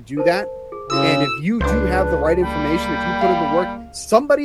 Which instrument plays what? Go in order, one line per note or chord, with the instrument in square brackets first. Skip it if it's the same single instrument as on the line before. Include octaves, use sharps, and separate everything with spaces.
[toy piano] A#4 C5 A5
G#4
[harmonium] C#3 [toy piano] E4 F#4 A4 [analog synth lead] E6
[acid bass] C#2 [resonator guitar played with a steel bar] D4 C5 [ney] B4
[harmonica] G3 G5 B5 [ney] A#3
[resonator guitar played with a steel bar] F5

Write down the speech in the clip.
do that. And if you do have the right information, if you put in the work, somebody